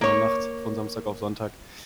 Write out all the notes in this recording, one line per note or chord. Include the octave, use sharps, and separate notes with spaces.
A#3 C#5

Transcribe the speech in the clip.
in der Nacht von Samstag auf Sonntag